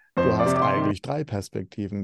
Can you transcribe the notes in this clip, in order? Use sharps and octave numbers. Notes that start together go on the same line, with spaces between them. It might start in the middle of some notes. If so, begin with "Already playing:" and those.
F2 C5
D5
C3
D6
C6
D#3